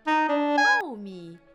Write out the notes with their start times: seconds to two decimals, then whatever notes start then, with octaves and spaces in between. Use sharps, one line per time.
0.07 D#4
0.29 D4
0.58 G#5